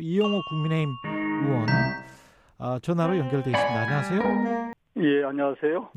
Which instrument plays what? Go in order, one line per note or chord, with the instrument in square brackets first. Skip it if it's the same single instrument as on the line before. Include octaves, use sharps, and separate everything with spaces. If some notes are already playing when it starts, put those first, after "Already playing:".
[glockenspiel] C#6 F7
[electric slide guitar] D#3 G#3 D#4
[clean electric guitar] C2 [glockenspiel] A#5 G6 B6
[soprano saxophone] C4
[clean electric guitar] A2 F#5 B5 [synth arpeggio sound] D5 [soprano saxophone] G#5
[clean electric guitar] G3
[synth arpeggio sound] G#3 B3 [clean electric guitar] A#4
[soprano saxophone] A#3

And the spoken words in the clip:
이용호 국민의힘 의원 아, 전화로 연결돼 있습니다. 안녕하세요. 예, 안녕하세요.